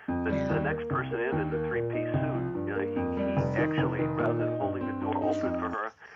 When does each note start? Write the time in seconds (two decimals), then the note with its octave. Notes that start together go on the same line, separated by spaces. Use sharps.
0.08 F2
0.29 G3
0.50 D#2
0.70 A#3
0.91 C2
1.11 A#3
1.32 D#2
1.52 A#3
1.73 A#2
1.93 D#4
2.14 C2
2.35 F3
2.55 G2
2.75 A#3
2.96 F2
3.17 G3
3.37 F1
3.58 D#3
3.78 F1
3.99 D#3
4.20 A#2
4.40 D#4
4.60 G2
4.81 C4
5.02 G2
5.22 D#4
5.43 F2